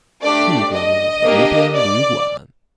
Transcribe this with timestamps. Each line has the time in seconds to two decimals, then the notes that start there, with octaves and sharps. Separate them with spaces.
0.22 A3 D4 G4 D5
0.73 D#5
1.23 A#3 D4 G4
1.74 D5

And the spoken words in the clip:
去过那个湖边旅馆，